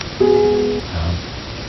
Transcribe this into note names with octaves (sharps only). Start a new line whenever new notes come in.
B3 G#4
G#3